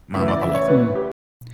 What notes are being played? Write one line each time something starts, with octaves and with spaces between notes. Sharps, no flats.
D2 C#3 E3 E5
D5
E5
C#5
B4
G4